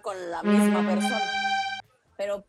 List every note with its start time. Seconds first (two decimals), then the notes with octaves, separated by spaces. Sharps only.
0.42 G#3
0.97 G5